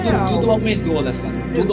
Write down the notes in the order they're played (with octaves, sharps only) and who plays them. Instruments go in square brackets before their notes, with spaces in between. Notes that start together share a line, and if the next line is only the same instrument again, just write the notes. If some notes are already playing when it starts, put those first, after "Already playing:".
Already playing: [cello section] F#2 D3 G3 C4 F4
[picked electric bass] B1 B2
[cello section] D#3 G3 C4 F4